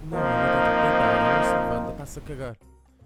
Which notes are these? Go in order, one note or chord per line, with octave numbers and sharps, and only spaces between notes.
F3 A#3 C4 D#4